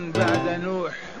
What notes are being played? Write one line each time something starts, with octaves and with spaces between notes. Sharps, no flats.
A2
F2
G2
C3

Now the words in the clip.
بعد نوح